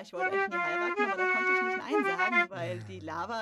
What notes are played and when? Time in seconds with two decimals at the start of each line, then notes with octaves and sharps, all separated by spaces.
0.18 F#4
0.29 G4
0.51 F4
0.95 G#4
1.05 G4
1.16 F#4
1.91 G#4
2.02 G4
2.16 F#4
2.31 F4